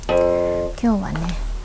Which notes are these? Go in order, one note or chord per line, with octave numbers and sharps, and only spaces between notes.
F2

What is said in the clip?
今日はね